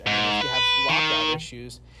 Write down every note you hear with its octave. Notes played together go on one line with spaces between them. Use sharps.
G#2
B4
D#3